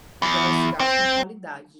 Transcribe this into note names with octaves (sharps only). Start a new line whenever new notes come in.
E2
C4